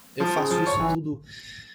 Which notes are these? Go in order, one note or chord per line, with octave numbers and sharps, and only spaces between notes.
F3
C#3
F3
C#5
E3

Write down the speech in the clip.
Eu faço isso tudo